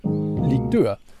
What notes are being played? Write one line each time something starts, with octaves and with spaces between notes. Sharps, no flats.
G#2 D#3 G#3 D#4
C#2 B2 A#3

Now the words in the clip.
liegt durch.